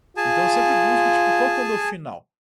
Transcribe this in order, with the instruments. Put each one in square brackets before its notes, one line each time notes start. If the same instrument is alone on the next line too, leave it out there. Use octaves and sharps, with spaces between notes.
[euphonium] F4 [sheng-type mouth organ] G#4 G#5 A5